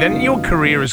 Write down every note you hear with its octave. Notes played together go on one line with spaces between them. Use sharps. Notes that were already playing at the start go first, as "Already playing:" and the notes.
Already playing: D#4 F4
F1 D#2 C#3 F#3 B3
A2 E3 G#3 B3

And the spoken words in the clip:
and your career has